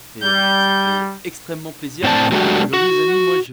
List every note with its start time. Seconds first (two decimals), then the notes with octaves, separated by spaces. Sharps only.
0.23 G3 G6
2.03 A2 C4 C5 D5 A5
2.32 F#3 G#3 A3 D4 F#4 G4
2.73 F#4